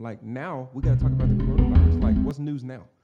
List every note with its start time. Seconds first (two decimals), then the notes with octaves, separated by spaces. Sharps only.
0.83 B2
1.01 C3
1.20 E1
1.40 F1
1.58 B3
1.75 E2
2.02 A3
2.16 C4